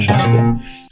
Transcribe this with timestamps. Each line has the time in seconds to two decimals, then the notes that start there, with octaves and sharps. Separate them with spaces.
0.08 G#3
0.13 C3
0.19 F#3
0.24 A#2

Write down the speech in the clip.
شخص ثاني